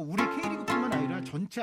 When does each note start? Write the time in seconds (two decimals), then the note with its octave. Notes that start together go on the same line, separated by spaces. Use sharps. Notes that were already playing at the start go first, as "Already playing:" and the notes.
0.18 C#4 F4 A4
0.43 G#3
0.68 C#4 F4 A4
0.92 C3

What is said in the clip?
우리 K리그뿐만 아니라 전체